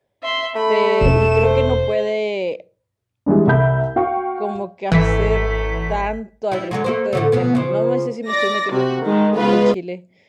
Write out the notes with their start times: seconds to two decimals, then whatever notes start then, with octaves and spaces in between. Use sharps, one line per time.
0.23 E5 C6
0.55 A3 B5
1.01 E1 C#4 E7
1.42 C5
3.26 E3 G3 G#3 D4
3.47 C2 E5 B5 G6
3.96 F#4 F5 G5 C#6
4.92 G#1 F#2 E3 A3 B6
6.52 G3 E4
6.71 D3 F#3 G#3
6.84 A3 A#3 C5
7.13 A2 D3 A3
7.32 D2 B2 B3
7.55 C#3 F3
8.28 D5 A#6
8.72 C3 F#4
9.03 D#3 G#3
9.37 C#3 G#3 B3 F4 B4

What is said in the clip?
y creo que no puede como que hacer tanto al respecto del tema. No sé si me estoy metiendo el chile